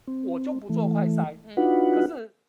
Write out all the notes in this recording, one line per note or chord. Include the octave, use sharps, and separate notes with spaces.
C4
E3 A3
D4 D#4 F4 F#4 B4 F#5